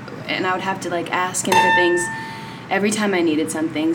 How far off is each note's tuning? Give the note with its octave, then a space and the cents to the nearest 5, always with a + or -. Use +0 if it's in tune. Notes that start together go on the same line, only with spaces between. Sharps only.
A5 +30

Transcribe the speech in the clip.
and I would have to like ask him for things every time I needed something.